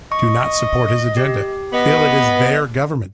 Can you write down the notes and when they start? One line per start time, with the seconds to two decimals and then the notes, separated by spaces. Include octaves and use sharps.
0.12 D#5 C#6
1.17 G4
1.73 B3 D#5 B5